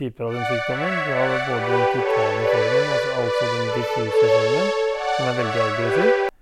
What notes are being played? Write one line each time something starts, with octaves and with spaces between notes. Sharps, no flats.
D5 F#5
C#5 E5
D5 F#5
G4 B4
A4 C#5
B4 D5
B4 D5
A4
A4 C#5
D5 F#5
C#5 E5
G4 B4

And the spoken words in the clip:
typer av den sykdommen. Du har både den kutane formen, altså, altså den diffuse formen, som er veldig aggressiv.